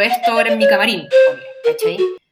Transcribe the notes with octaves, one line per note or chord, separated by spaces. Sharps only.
F#5
F5
D#5
D5
C#5
C5
A#4
A4
F#4